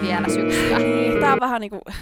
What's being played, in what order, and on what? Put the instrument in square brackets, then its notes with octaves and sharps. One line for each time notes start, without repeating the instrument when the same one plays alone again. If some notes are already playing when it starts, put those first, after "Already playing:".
Already playing: [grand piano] G2 G#3 [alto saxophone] D#3
[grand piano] A#2 A#3 D#4 A#4 C#5 [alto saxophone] E3
[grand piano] A#2 A#3 D#4 A#4 C#5
[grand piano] D#3 G3 A#3 [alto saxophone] G#3